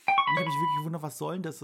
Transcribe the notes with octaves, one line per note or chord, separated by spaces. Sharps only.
G5
C#6
B5
C#5
B5